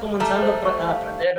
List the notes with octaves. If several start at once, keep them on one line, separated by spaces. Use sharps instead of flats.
G3 A3 A#5
C5
C#6
F5